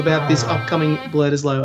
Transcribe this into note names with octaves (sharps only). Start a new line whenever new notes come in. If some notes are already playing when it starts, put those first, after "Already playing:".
Already playing: C4
D#3
D3
C3
A#2
A2 C4